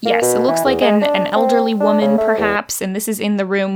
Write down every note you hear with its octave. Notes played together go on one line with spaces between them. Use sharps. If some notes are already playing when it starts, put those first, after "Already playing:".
A#3
B2
E3
E2
G#3
D4
C4
D4
C#3
A3
E2